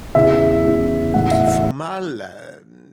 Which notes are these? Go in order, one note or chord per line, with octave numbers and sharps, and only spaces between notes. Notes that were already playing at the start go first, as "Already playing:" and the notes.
E2 C#3 E3 E5
E2 C#3 E3
A2 E3 F#5
E5
E5